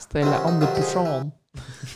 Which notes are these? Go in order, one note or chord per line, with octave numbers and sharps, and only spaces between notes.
F2 C3 D#3 F#3 C4
C#4
D#4
F2 C3 D#3 F#3 F4
G4
G#4
G4
E3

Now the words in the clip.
stellen aan de persoon.